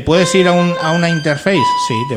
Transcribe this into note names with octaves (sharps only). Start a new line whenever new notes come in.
C5
G6
B5